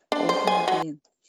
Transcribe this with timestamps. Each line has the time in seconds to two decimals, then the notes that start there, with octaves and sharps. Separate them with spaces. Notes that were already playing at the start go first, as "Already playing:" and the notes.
0.12 D4
0.29 C5
0.47 G#5
0.68 F#3